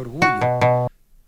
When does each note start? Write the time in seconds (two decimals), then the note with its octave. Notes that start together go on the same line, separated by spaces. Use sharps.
0.22 F#4
0.41 B2
0.61 B2